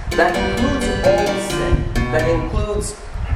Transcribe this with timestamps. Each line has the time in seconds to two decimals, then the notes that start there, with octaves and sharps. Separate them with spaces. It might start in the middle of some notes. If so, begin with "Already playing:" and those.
0.11 F3 G#3
0.28 G#3
0.34 G3 B3
0.57 G3 B3
0.81 G3 B3
1.04 F3 G#3
1.18 G#3
1.26 D#3 G3
1.50 D3 F3
1.95 B2
2.19 B2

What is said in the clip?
That includes all sin, that includes